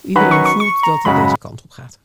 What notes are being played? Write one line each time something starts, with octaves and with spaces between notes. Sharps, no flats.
D#3 F#3 C#4 F#4 B4 B5
C#6
C#6
C#6
A#5
F#2 C#3 G#3 C#4 F#4 B5